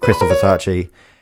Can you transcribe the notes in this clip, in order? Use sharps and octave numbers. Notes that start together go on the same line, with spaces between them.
B4
B5
A#4
C#5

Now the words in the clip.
Krystal Versace.